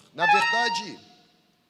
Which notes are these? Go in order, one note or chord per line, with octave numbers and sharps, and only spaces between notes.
A5
G#5
E6
A#5